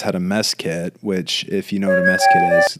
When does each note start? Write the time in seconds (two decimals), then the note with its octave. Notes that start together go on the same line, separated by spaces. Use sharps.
1.87 C#5
2.04 G#6
2.20 G5
2.50 D5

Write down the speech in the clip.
had a mess kit, which if you know what a mess kit is,